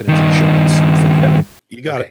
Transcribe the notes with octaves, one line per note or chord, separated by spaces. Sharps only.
G2 D#3